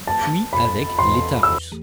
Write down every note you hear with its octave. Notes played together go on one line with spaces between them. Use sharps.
A5
B5
C6
E6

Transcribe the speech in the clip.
puis avec l'État russe.